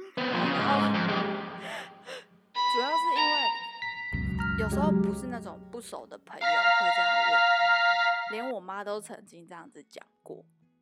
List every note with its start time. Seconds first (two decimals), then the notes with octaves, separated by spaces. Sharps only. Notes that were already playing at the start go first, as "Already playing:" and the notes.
0.18 B3 C4
0.31 A#2 F3
0.44 C#3
0.59 G#2
0.94 F2
1.09 G#3 G4
2.56 B5
3.16 A#5
3.82 B6
4.13 C#2 F#2 B2
4.39 A#5 F6
4.72 F#3 G#3 G4
6.41 F5 A#5 F6 B6